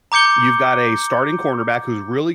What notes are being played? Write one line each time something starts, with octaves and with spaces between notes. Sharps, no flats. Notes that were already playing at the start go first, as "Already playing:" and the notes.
A#5 D6 G6 C#7 G7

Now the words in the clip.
you've got a starting cornerback who's really